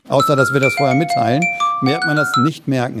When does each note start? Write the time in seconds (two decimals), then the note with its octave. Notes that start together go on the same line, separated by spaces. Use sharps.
0.20 E6
0.38 F6
0.63 D7
0.77 F5
0.91 C#7
1.10 F5
1.42 D7
1.60 D6
1.86 F#5
2.02 F#6
2.17 F6
2.34 E6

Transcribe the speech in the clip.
Außer, dass wir das vorher mitteilen, wird man das nicht merken.